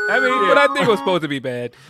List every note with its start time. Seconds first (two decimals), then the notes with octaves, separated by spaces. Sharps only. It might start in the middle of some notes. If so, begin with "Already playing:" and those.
Already playing: G#4 F#6
0.23 F6
0.28 C#4 C6 D#6
0.67 C#4 C#6
0.74 C6
0.82 A#5 C#6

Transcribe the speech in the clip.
I mean, Yeah. but I think it was supposed to be bad.